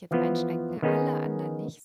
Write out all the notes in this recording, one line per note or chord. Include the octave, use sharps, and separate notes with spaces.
E3 F3 B3
D#3 B3 C#4 D#4 G#4